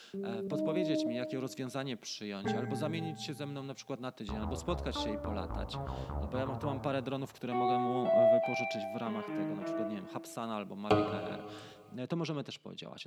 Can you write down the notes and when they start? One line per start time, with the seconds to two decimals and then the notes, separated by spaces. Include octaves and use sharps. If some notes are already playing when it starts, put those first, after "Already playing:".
0.14 G3
0.51 D#4
2.44 A#2 G#3 A3 G5
4.28 C2
4.42 E2
4.69 C#2
4.95 D4
5.24 E2
5.49 A1
5.73 C#3
5.87 C2
6.09 D2
6.34 A2
6.46 A#2
6.63 A2
7.52 F#4
8.05 E5
8.44 G5
9.06 G#3
9.28 D#3
9.61 E3
10.91 G#2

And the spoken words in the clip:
e, podpowiedzieć mi, jakie rozwiązanie przyjąć, albo zamienić się ze mną na przykład na tydzień, albo spotkać się i polatać. Bo ja tu mam parę dronów, które mogę mu wypożyczyć w ramach tego, na przykład, nie wiem, Hapsana albo Mavic Air E, to możemy też podziałać.